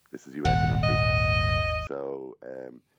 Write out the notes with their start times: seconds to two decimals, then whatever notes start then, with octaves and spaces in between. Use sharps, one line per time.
0.45 D#1 G#1 F#5
0.83 D#5